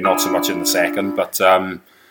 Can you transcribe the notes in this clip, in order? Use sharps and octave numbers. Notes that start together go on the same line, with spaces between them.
D4 E4 F4 G#5 D#6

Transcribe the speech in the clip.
Not so much in the second, but um,